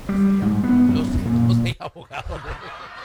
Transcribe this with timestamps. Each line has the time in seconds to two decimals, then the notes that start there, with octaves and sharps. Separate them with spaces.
0.09 G3
0.42 G#2
0.64 B3
0.89 F#2
1.25 A#2